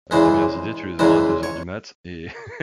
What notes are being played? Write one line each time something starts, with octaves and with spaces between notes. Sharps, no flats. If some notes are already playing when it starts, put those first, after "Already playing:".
E2 C#3 E3 G#3 C5
E2 C#3 E3 G#3 C5
C#5